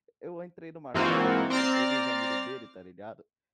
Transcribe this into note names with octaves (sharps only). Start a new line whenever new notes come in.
G#2 E3 A#3 C4 F4 F#4
C4 D5 A#5 F6 A6 C7